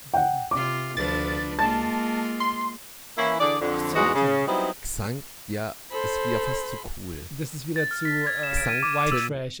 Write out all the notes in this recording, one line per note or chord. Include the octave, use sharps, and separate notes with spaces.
F#5 G5
C3 F4 D6
F3 D4 B4 A6
G#3 A#3 F4 A5 A6
C6
E3 A#3 C#4 E4
D3 E3 G#4 D5
F2 D3
E2 G#2 G#3 F#4 D#5
C#3
F#3 G3 B3 C4 D#4 E4
A4 C5 B5 C6
A6
F6
B6
G#6
E7
D7
D#7
D6
D6
E6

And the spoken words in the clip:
gegeben. Ähm, Xanten. Xank, ja, ist wieder fast zu cool. Das ist wieder zu äh, Xanten. White Trash,